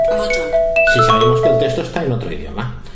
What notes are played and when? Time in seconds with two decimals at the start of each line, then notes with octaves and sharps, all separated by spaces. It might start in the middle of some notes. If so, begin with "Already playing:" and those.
Already playing: E5
0.08 B4
0.30 B4 C#7
0.53 E5
0.76 E5 E7
0.87 F#6
0.98 A4 E6
1.10 C#6
1.20 A4 C#6
1.43 E5